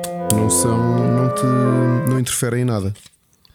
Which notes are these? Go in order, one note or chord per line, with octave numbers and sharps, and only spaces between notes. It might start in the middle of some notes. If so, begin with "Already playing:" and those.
Already playing: F3
F2 B4
F3
G#3 D5
G#3
E4 C5
G#3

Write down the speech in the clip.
Não são. Não te. Não interferem em nada.